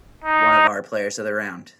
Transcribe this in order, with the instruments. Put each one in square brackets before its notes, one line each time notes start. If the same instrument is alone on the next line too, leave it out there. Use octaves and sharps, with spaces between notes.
[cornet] D#4